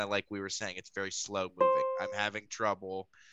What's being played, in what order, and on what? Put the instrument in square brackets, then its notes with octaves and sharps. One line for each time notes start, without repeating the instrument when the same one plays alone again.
[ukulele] C5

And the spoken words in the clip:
of like we were saying it's very slow moving i'm having trouble